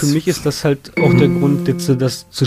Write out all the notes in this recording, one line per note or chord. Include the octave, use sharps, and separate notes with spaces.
F3 C#7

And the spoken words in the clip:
für mich ist das halt auch der Grund, jetzt das zu